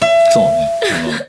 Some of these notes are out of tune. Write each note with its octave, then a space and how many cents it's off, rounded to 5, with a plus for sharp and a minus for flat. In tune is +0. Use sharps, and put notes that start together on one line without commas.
E5 +30